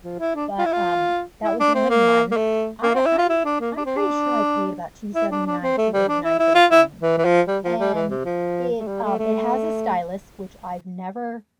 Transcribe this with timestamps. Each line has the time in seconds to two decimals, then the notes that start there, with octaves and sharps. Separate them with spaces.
0.04 F3
0.19 E4
0.35 D4
0.58 F4
0.66 E4
0.73 F4
1.44 E4
1.60 D4
1.75 C4
1.90 A#3
2.31 A#3
2.37 A3
2.83 A#3
2.95 C4
3.06 E4
3.18 F4
3.29 E4
3.45 D4
3.60 A#3
3.77 D4
3.86 C4
3.97 D4
5.15 E4
5.32 D4
5.46 D4
5.62 C4
5.78 A3
5.93 G3
6.08 D4
6.24 E4
6.39 E4
6.55 F4
6.70 E4
7.02 E3
7.18 E3
7.25 F3
7.47 G3
7.64 F3
7.80 G3
7.95 E3
8.10 C3
8.25 F3
8.80 A3
8.87 G3
9.03 A3
9.19 A3